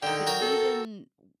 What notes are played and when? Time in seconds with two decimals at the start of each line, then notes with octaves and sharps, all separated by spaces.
0.03 D3 D#3 G5
0.27 F#3 F#4 A#4 G5
0.41 A4